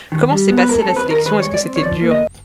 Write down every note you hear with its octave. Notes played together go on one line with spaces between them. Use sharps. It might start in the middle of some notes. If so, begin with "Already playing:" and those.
D#3
G3
B3
B4
G#3 A#4
A4
C4
B4
D#3 A#4
D#3 B4
C#5
G#3
D5
C4
C#5
F3 D5
A#3
D#5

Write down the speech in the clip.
Comment s'est passée la sélection? Est-ce que c'était dur?